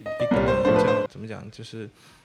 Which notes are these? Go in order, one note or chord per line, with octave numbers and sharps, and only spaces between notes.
D#5
D5
C2 A#2 G3 C#5
C5
A2 F3 A3 D4 C5
B4
C5